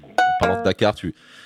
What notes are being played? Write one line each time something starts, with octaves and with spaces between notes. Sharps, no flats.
F#5
A#3